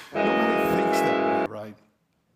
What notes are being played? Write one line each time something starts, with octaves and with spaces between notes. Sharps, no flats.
F#2 C#3 E3 G#3 D#5
E5